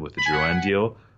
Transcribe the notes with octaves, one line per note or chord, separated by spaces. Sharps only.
B5
G#5
F#5